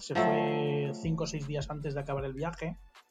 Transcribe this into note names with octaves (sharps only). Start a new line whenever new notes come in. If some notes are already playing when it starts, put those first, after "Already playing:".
F3 F#3 A3 A4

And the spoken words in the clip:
Se fue cinco o seis días antes de acabar el viaje,